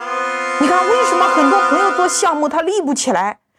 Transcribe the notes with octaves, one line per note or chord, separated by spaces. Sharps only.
B3 C4 F4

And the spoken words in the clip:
你看，为什么很多朋友做项目他立不起来？